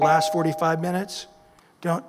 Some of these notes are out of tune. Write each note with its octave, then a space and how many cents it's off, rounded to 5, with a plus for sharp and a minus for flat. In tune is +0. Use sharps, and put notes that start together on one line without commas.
D#5 +0 G5 +35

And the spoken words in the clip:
lasts 45 minutes. Don't,